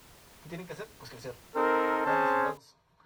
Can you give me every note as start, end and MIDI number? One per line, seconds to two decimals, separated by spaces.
1.55 2.03 60
1.55 2.03 63
1.55 2.03 69
1.55 2.03 70
2.06 2.48 60
2.06 2.48 61
2.06 2.48 68
2.06 2.48 72
2.06 2.48 81